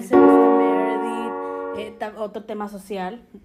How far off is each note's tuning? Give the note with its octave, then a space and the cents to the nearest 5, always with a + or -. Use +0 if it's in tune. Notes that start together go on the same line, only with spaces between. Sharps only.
C#4 +35 F#4 +0 A#4 +0